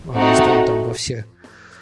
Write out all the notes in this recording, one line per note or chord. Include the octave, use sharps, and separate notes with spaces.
A3 C4 D#4 F#4